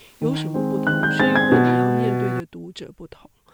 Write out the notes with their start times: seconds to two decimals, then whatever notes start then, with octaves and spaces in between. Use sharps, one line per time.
0.22 D#3
0.54 G#3 C4
0.87 D#3 F#6
1.03 G6
1.19 G#3 C4 A6
1.36 G#6
1.52 B2